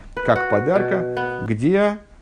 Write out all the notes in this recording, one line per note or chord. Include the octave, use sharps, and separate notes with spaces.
B4
F#4
B2
B3